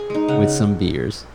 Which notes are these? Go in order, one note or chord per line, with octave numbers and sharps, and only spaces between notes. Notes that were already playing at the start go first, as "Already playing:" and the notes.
Already playing: G#4
G#3 D#4
C#3 F#5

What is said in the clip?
with some beers.